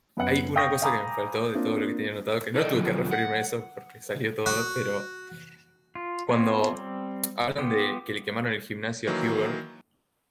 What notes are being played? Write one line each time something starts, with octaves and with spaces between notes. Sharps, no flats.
F#2 B3 B4 F#5 C#7
F5 G5 C#6 D#6 G6 A#6
F5 G#5 A#5 B5 D6 D#6
A#3 C4 D4 F4
D#4 A4 D5 D#5
E2 D3 F3 F#3
F#5
F#4
F4
B3 C4 F4 C#5
G3 C4
B3 F4 G4
D#3 E3 F#3 A#3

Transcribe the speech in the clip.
hay una cosa que me faltó de todo lo que tenía anotado, que no tuve que referirme a eso porque salió todo, pero cuando hablan de que le quemaron el gimnasio a Hubert,